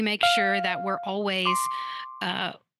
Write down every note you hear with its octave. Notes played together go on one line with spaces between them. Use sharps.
F5
C6 D6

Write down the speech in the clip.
make sure that we're always uh,